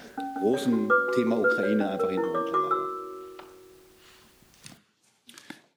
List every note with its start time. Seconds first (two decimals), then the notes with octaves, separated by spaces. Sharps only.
0.18 C#4
0.36 C#4
0.54 C#5
0.72 F#4
0.90 B4 D6
1.08 F#4
1.27 F#4
1.44 B4
1.63 C#5
1.81 C#4
1.99 A#4
2.17 E4
2.24 C#6
2.35 C#5 D6
2.54 F#4 D6
2.71 F#4 E6